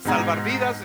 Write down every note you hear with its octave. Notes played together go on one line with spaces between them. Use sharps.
G#2 B2 D#4 F#5 A#5 G#6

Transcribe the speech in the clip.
Salvar vidas,